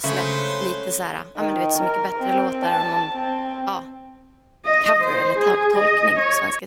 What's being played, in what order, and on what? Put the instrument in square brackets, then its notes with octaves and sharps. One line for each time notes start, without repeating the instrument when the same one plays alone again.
[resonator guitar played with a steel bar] C#3 G#3 A3 [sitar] F#3 C#4 [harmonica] B4 C5 C6
[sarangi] D#3
A#4
C4
A5
C4
[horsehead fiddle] D#5
C5
G#4
D#5
C#5